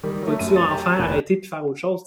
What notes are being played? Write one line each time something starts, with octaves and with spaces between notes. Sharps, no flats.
D#3 G3
F#3 A3
F#2 D#7
F#3 A6
G4
F1 C#4 F#6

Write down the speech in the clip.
Vas-tu enfin arrêter puis faire autre chose?